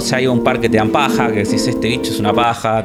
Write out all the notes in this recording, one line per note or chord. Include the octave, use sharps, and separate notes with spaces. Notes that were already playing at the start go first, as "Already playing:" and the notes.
Already playing: A#2 G3 A#3 F4 A#4
A#2 G3 A#3 F4 A#4
A2 G3 A#3 E4 A4
A2 G3 A#3 E4 A4
A3 C4 E4 A#4
A3 C4 E4 A#4
A3 E4 A#4